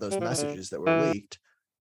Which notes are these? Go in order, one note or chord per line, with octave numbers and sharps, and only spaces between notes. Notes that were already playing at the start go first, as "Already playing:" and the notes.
G3
F3
E3
D3
E3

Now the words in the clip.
those messages that were leaked.